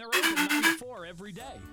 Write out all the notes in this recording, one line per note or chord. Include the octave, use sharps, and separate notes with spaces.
F#4
E4
D4
D4
E4